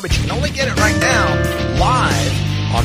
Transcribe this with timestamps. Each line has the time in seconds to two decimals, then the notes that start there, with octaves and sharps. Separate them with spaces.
0.07 D#2
0.78 G2 D#4 D5
1.01 F3 E4 E5
1.69 C#2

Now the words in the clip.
but you can only get it right now live on